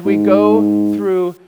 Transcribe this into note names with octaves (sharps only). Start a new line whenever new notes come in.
G#2